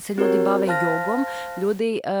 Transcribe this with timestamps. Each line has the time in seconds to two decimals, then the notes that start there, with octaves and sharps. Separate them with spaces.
0.18 C4 F#4 G4 A#4 C#5
0.67 C5 F5 A5 F6 A#6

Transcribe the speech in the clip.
se ljudi bave jogom, ljudi